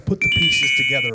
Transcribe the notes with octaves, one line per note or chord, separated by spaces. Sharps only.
D7
F#7
F#7
D#7
C#7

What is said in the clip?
put the pieces together